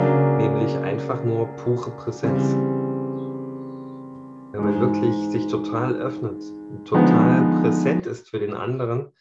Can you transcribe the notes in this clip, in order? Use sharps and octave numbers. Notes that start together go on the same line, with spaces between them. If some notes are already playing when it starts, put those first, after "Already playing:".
Already playing: C#3 F#3 A#3 D4
C#3 E3 G3 C4
G#2 E3 G#3
D3 F3 G#3 B3 D#4